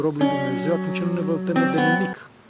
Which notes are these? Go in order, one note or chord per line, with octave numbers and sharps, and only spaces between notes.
F#3 C#4
C4
B3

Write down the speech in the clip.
rob lui Dumnezeu, atunci nu ne vom teme de nimic